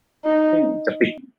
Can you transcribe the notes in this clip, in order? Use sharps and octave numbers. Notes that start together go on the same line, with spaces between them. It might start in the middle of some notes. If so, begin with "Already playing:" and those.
D#4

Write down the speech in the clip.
อืมจะปิด